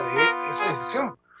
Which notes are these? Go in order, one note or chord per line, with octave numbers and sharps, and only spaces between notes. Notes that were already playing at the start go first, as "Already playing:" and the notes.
Already playing: B3 F4
A#4
G#4